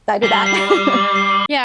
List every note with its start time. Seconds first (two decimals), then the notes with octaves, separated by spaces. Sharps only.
0.23 G3 C7
0.46 C7
0.70 D6
0.92 D6
1.16 C7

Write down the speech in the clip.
I do that. Yeah,